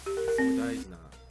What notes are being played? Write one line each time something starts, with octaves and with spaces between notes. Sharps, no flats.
G4
A#4
A#4
C4